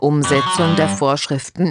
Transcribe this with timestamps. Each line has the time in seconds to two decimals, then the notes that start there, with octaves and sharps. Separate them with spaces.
0.24 F2
0.35 B2
0.46 F#3
0.57 G2